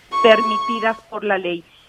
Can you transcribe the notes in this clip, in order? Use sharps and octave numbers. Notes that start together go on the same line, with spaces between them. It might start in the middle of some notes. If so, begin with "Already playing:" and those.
C#6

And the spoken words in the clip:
permitidas por la ley,